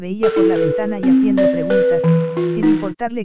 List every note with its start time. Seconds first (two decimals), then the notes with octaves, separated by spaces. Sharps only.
0.23 A4
0.36 E4
0.56 B4
1.03 C4
1.38 D5
1.70 B4
2.04 E3
2.37 F4
2.63 D#4